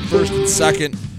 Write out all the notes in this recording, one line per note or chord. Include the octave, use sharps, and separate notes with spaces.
G3